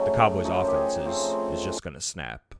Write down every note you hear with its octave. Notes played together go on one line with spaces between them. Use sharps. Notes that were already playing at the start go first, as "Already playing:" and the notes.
Already playing: C#3 F#3 A3 D#4
F#2 C#3 F3 A3 D#4
G4
G#4
C#3 F3 A3 C4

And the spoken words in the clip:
The Cowboys' offense is is just going to snap.